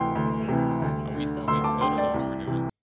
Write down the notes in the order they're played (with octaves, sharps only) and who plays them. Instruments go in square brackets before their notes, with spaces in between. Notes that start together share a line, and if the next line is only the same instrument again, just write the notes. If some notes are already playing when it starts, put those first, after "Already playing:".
Already playing: [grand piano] D2 C3 E3 G5 C6
D2
C3 E3
D2
D3
D2 C6 E6
A5 D6
D3 G5 C6
D5 G5
C2
C3 E3